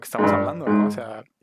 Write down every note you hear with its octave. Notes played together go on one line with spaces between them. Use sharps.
G#2
G2
G#2